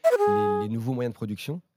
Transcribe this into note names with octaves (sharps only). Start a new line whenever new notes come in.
E5
B4
G#4